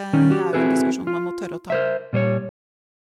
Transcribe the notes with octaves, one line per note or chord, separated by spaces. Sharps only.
D#3 C#4 D#4
F#4 G4
C4 E4 F#4 G#4 A4 B4
F4
A#4 C5 E5
A#2 G3 C5 C#5